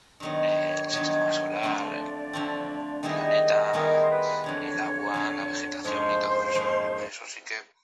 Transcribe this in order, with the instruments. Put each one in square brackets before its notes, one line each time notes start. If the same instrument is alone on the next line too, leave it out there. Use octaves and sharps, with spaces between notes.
[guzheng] G2 D#3 F#3 B3 [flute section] C#5
[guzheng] G2 D#3 F#3 B3
[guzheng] D3 F3 A3 C4 [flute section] D5
[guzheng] D3 F3 A3 C4
[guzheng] D#3 G3 B3 E4 G#4 [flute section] D#5
[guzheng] D#3 G3 B3 E4 G#4 [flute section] A#4
[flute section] C5
B4
[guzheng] F2 D3 F#3 [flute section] C#5
[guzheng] F2 D3 F#3
[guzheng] G#2 F3 A#3 C#4 [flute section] C5
[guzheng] G#2 F3 A#3 C#4